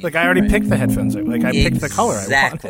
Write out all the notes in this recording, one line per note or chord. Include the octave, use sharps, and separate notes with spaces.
C4
G#3
G#3
A#2
C4
C4
D#4
A#3
F#3
C3